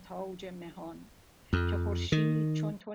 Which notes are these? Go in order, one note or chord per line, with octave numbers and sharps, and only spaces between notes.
F2
D#3